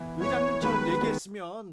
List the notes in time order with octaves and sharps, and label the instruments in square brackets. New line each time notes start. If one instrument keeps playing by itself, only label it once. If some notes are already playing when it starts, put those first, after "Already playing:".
Already playing: [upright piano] E3 B3 E4
[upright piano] E3 B3 E4 [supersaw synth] C#5
[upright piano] D#3 G#3 B3 [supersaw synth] B4
[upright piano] D#3 G#3 B3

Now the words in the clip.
의장님처럼 네. 얘기했으면